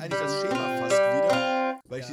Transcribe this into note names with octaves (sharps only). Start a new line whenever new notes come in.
G3
C4 F4
G3
C4 F4